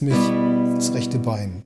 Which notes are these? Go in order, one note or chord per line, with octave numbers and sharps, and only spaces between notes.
B2 G3 B3 E4